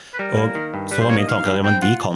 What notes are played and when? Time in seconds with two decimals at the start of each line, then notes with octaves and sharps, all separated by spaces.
0.14 B4
0.19 G3 A#4
0.37 A#3
0.55 D#3
0.74 G2
0.91 G3 B4
1.00 C5
1.09 A#3 C#5
1.18 D#5
1.28 D#3 F5
1.45 G2
1.64 C4 G5
1.82 F4 F#5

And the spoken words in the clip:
Og så var min tanke at ja, men de kan